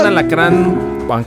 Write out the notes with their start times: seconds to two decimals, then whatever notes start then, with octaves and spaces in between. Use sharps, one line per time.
0.03 B2 E4
0.27 G3
0.41 F#4
0.50 C#2 F4
0.75 C#2